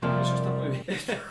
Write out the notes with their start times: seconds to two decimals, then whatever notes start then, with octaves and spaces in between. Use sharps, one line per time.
0.02 F2 C3 F3 G3 A#3 F5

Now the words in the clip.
Eso está muy bien.